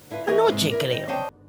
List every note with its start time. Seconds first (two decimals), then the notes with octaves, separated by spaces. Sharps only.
0.10 D3 E4 F4 B4
0.27 E3 B3 D#4 A#4 C#5 E5
0.47 G#2 C3 G#3
0.69 E4 A#4 D5
0.90 G3 D#4
1.08 D4 C5 C#5 D#5 G5 A5